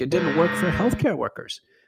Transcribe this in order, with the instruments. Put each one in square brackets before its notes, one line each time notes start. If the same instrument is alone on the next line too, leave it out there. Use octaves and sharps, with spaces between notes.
[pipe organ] G2 C3 A#6 [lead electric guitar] G#3 [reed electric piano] B4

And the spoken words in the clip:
It didn't work for healthcare workers.